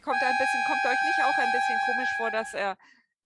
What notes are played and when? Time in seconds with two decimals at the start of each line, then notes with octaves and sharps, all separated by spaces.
0.11 G5 G#5